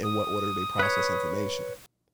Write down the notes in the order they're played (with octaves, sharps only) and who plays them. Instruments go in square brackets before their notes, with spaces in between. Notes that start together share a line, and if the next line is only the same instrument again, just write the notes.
[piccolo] D#6
[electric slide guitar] B4 C#5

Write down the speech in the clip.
and what order do they process information?